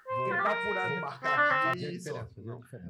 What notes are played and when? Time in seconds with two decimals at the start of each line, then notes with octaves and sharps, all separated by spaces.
0.08 C5
0.32 F4
0.39 G4
0.47 A#4
1.24 C4
1.37 D4
1.50 C4